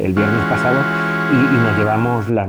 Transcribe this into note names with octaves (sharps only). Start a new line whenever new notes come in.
E3 G#3 C#4 F4 F#4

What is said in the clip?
el viernes pasado y, nos llevamos las